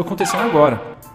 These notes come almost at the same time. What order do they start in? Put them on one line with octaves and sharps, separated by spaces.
G5 F5 C#6 B4 A#4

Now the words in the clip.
acontecendo agora.